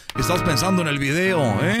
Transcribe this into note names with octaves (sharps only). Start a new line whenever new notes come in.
A2 F#3 D#4
A#2 F#3